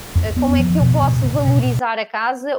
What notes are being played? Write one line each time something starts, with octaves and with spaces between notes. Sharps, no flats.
F2
B3
F3
B2
B2
B2
B2